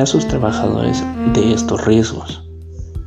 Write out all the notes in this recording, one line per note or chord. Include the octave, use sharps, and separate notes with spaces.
A3
A#3
C4
A#3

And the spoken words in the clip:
a sus trabajadores de estos riesgos.